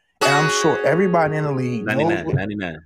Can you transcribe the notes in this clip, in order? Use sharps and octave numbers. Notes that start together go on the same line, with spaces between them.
C#4 F#4 G#4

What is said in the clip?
and I'm sure everybody in the league 99, what- 99.